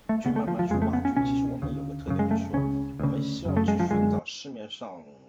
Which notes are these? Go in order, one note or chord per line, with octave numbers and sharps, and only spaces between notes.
A3
D2 C#3 B3
A3
F3
F3
F2 C#3 G#3
A3
B3
C#4
C#2 B2 C#4
D2 C#3
F#2 C#3
G#3
A3
C#2 C#3 C#4
D2 C#3
F#2 C#3
A3
G#3
F3
F#2 D3 G#3